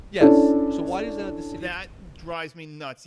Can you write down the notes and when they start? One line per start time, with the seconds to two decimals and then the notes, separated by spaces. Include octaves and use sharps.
0.21 C#4 D4 E4 A4 D5